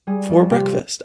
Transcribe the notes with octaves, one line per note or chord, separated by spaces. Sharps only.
G3 G#4
F2
C3 G4